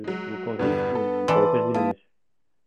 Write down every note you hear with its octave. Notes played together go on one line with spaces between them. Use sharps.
F#3 G#3
E2 G2 D3 B3
A4
E3 D5 A5 C6
A#3 E4 F5 A5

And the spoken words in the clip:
pelo convite e saudações meninas.